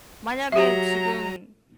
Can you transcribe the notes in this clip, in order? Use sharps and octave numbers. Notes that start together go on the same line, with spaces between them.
F#3 G4 E5 A#5